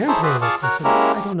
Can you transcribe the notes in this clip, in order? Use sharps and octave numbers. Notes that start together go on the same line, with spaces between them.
D#4 E4 G#4 A4 C5 C#5
F#4 G#4 B4 C5 D5 E5
F4 G#4 D5 F5 A5 C#6
F#4 A#4 C#5 F#5
G#3 A#3 C#4 E4 G4 A#4
G4